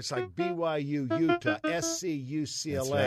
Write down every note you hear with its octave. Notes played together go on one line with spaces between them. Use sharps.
F#4
F4
E4
F4
D#4
D#4
E4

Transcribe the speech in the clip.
It's like BYU, Utah, SC, UCLA,